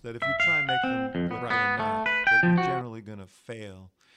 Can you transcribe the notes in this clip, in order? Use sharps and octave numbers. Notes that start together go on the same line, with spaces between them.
E5
F5
F#5
C4
F2
B3
B3
A3
B4
G5
F3
F#4